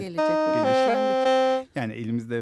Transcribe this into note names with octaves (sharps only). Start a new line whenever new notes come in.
D#4
C4
A#3
C4
C4